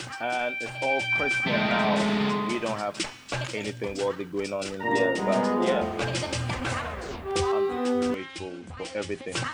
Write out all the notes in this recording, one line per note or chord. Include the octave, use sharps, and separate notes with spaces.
G5
G#3 A3
A1 A#2 D3 A#4 A#5
G3 G#3 B3
A2 F3
G4
B3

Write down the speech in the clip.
and it's all Christian now. We don't have anything worldly going on in here, but yeah. I'm just grateful for everything.